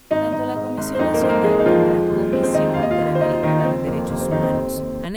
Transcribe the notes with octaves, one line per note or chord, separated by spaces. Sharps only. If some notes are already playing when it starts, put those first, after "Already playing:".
G#1 D#4 D#5
G#1 D#4 D#5
G#2
G#1
C5
F2 D#4 D#5
A#3 A#4
F2 C5
A#3 A#4
G#3 G#4
D#4
F2 F3 F4
G#3
D#2
G#3 C4
C4
D#3 D#4 D#5
D#2 F5
D#5
F4 F5
D#3
C5
D#2 D#4 D#5
F4
D#2 D#3 D#4
D#4
F3 C4
F2 A#3
C3 A#3
C4
F2 D#3 D#4
C4
D#2
D#2